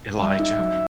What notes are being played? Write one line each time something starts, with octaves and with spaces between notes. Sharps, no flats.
G3 E5
D#4
F#3